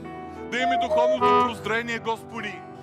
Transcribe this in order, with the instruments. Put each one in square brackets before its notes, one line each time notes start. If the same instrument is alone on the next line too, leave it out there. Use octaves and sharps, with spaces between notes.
[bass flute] F5
D#5
[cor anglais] B3 [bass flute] G#4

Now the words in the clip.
Да имаме духовното прозрение, Господи.